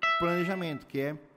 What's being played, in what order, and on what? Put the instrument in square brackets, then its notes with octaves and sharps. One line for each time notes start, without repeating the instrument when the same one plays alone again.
[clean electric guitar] E5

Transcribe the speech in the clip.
planejamento, que é